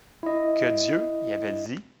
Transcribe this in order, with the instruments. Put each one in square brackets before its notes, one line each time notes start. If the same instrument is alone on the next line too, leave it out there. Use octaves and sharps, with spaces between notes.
[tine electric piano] E4 D#5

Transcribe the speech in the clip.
que Dieu y avait dit